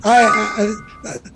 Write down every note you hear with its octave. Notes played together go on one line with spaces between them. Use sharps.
F#6
D6
D#6
C7